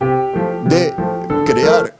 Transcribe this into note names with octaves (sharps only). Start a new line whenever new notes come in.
C3 G4
F3 A3
C3
F3 A3
D3 A4
A4
F3 A3 A#4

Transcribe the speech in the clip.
de crear